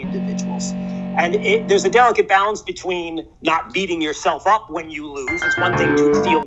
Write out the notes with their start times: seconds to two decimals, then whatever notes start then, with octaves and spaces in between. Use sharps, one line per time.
0.03 F#3 A#3
5.28 C7
5.42 G6
5.57 A#2
5.73 D2
5.90 D3
6.13 G1
6.26 A#5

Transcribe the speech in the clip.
individuals. And it, there's a delicate balance between not beating yourself up when you lose. It's one thing to feel